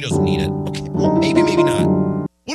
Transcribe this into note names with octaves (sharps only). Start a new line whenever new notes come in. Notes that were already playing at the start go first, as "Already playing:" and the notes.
Already playing: D3
F#2 D3 G3
F#2 D3 G3
D#4
E4
D#4 F4
D#4 F4
F#2 D3 G3